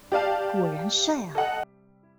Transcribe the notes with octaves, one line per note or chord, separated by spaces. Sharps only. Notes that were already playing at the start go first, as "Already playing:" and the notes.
G4 D5 F5 A5
A4 D#5 F#5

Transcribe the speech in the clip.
果然帅啊！